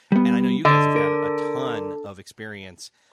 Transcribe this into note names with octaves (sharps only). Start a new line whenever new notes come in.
G3 B3
D3 D#5
A#4